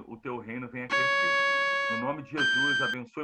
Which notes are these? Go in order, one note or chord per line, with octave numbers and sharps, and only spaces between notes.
C#5
G6